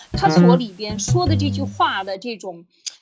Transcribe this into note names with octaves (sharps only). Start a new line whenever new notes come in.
D3
D#3
F3
G3
B2
G2